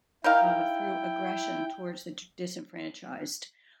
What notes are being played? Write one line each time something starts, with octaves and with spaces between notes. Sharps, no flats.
D#4 E4 A#4 F5 G5